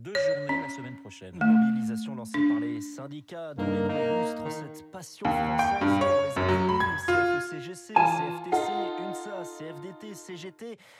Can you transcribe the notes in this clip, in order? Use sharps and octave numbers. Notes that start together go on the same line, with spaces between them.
C#5
C#4
A3
D4
G2 A#3 D#4 A#4
A#3 D#4
D#3
D#2
G5
G2
C#5
F#2
F#3
B5
G#6
F4
E3 F4 G#5 A5
D#4 F4 A4 F#5